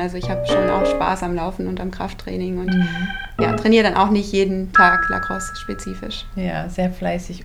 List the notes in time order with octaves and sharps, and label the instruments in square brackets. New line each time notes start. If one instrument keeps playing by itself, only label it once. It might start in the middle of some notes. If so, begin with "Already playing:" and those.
[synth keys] B2 [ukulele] D5
[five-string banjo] A#3 D4 D#4 [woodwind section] G#4
[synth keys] C#4 C5 [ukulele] D5
[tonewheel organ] G5
[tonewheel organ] A2 E5 [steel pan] A#3 G#4
[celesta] E6 G#6